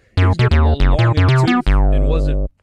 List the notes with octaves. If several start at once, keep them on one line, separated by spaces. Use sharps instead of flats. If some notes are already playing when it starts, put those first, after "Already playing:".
F#2
B2
D#2
F#1
A#2
F#2
C3
B3
G1